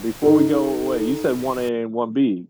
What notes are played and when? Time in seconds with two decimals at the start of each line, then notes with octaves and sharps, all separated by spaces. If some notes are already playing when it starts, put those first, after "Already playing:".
0.23 D#4 A4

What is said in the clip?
Before we go away, you said one A and one B.